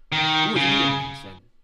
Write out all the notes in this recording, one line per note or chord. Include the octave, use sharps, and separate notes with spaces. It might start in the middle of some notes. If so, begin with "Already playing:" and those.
D#3
C#3